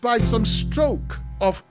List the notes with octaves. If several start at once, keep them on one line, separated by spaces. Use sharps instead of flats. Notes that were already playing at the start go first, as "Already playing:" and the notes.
A#1 C3 F3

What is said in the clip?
by some stroke of